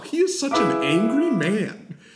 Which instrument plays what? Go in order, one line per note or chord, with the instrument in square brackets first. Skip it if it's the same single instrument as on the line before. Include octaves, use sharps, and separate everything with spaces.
[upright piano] E4 G#4 B4 E5 F5 D6